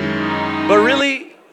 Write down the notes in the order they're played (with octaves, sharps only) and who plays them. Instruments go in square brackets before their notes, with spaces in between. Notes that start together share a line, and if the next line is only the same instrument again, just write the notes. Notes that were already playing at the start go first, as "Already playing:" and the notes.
Already playing: [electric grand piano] F#2 D#3 G#3 C#4 E4
[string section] D#4